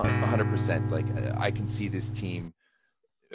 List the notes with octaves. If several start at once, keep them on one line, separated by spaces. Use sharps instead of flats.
G#2 B2